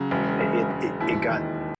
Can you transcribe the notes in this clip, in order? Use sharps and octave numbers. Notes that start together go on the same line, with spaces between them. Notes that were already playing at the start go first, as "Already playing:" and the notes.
Already playing: C#3 F#3
E1
E1
E1
D#2 E4
D#3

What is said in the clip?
it it, it got